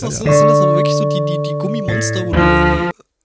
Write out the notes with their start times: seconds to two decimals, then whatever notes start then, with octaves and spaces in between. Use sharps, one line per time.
0.25 D3 A4 D5 C#6
1.88 A2
2.32 D2 F3